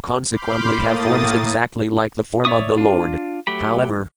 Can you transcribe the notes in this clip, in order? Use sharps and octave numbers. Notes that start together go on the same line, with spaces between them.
B5 C6 D6 F6 G6
A2 A#3 D#6 A6
C#5 D5 E5 C#6 D#6
D4 F4
F#3 A3 G4 B5